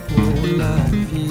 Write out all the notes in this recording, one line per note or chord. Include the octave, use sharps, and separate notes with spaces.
G#2
B1
F3
A2
D#2
G#3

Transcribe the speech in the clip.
pour la vie